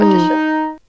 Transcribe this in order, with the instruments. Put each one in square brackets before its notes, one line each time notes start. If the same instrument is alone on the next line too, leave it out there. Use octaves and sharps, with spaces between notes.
[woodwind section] D#4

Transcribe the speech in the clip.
conditions. Mm.